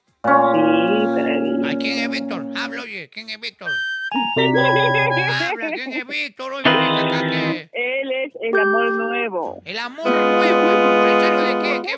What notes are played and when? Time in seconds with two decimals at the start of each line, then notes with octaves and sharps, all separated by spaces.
0.24 A#2 C#4
3.66 G6
4.12 G#5 A#5 F7
4.36 C3 C4 F#4 D5 A#5 B6
4.54 C#5 G5 B5 G#6
5.09 G#5
6.65 D#3 E3 C4 D#4 F4 B4
8.53 G4 G6
10.06 G#3 B3 F4